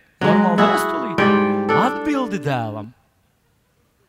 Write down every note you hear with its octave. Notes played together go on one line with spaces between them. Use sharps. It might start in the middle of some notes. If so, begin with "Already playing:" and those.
F#3 G#3
E4 F#4 G#4
G#2 G3 D5 G5
D4 A4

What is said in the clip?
normāli vēstulīt. Atbildi dēlam.